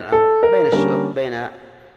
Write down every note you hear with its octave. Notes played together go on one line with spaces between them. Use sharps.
A4
A#4
D3 G3 A#3 C#4 A#4